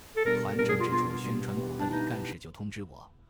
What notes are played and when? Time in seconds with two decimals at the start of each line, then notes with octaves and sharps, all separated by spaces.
0.16 A4
0.25 B2 G3 B3 D4 A#4
0.58 B2 G3 B3 D4 A#4
0.69 G#4
0.80 F4
0.91 B2 G3 B3 D4 F4
1.24 B2 G3 B3 D4
1.57 B3 E4 G4 B4
1.79 D4
1.90 B3 D#4 E4 G4 B4